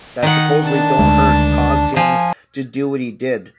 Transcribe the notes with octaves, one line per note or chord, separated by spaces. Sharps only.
D#3 D#4 F#5
D4 A5
D2 G#3
F3 G#5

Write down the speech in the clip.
that supposedly don't hurt caused him to do what he did.